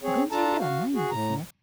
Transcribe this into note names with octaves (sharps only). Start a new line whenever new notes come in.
C4 G#4 C#5
D4 F4 A4 A5 A#5
F#4 F5
F#4 G#4
A2 A#5